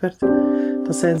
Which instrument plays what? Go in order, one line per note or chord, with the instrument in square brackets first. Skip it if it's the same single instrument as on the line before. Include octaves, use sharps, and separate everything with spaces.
[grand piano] C4 D4 G4